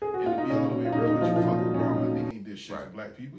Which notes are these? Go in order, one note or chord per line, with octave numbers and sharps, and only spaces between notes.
G#4
F#4
F4
D#4
A#2 C#4
F#3
F4
A#2 D#4
D#4
F#3
F3 F4
A#2 F3 F4
F#3
C#4
A#2 D#4
F#3